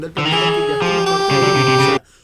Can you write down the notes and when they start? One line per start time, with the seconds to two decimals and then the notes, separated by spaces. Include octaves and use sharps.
0.18 D3
0.25 D#3
0.32 E3 G#4
0.81 F3 G4
1.06 G4
1.31 C#3
1.43 D3
1.56 C3
1.68 C3
1.80 C#3